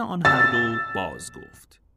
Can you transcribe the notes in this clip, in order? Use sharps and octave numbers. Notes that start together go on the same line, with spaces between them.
E6 A6